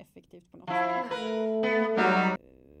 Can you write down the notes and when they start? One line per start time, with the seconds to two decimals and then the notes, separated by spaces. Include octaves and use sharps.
0.67 F3 E4
1.11 A3 A#4 B4
1.63 B3
1.97 F#3 G3 D#4